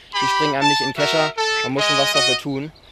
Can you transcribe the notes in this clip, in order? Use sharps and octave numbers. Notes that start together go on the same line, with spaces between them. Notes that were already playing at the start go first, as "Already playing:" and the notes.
G4 B5
A5
F#4 A#4 E5
A4
G#3 D#5
F#4 D#5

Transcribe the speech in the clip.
die springen einem nicht in den Kescher. Man muss schon was dafür tun.